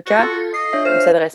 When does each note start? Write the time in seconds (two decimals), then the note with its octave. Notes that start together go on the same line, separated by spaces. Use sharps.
0.06 F#4
0.19 F4 A4
0.54 D#5 C7
0.73 D4 C#5 E5
0.85 C5 F5